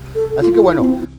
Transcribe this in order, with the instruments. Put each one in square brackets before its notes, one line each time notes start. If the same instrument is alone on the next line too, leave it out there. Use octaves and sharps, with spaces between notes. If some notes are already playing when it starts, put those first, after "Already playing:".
[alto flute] A4
F4
F4
E4
C4